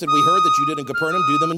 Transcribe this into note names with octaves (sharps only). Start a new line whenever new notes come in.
D#6
F6
D#6